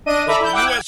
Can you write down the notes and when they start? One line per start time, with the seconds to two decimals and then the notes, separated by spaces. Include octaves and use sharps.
0.06 D4 D#5 D#7
0.28 A4 D5 E5 A#5 B5
0.40 E4 G6
0.53 F#5 G5 D6 E6 F#6
0.67 G#6